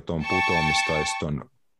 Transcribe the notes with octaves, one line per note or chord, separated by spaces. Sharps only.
G5 A5 C#6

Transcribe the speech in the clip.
tuon putoamistaiston